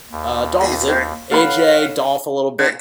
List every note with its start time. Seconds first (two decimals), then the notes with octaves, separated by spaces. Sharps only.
0.11 D#2
1.31 A4 C#5 F5 F#5 B5